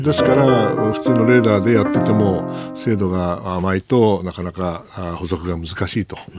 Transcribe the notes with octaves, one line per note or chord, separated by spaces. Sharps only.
D#5
C3 D#3 B4 D5
G4 B4
D#4 G4
C4 D#4
C4
D4
C3 F3 C4 D#4